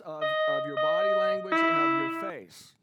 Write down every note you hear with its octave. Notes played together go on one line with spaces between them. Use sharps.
D#5
D#5
E4